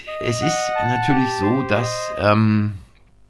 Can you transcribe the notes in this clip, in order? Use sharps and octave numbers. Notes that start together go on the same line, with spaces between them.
D#5
F#5
A5
G4
C5
D#5